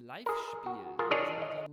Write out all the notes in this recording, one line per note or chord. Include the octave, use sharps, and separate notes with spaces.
G#4 A#4
F#4
F4 G#4 A#4
D4 D#4 G#4 A#4 C#5 D5
D#5